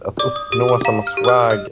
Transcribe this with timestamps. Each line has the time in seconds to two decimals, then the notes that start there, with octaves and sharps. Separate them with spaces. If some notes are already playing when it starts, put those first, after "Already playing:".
0.19 D5 D6
0.36 D#6
0.52 G4 D#6
0.69 D6
0.85 F5 A#5
1.07 F6
1.17 G4
1.24 D#6
1.28 F6
1.50 D#5 F6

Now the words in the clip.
att uppnå samma swag